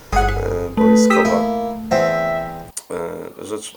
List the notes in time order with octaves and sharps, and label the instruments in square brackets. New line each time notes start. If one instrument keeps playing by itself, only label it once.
[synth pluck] G1 F#5 [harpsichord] G#4
[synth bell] A3 [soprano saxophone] B4
[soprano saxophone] G4 [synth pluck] D#6 E6 B6
[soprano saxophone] A#3 [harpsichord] E4
[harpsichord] E2 C4 [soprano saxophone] E5